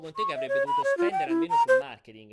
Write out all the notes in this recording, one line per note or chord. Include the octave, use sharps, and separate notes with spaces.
C#6
E5
C#5
B5
C#5
F4
G5
E4
A#5
C5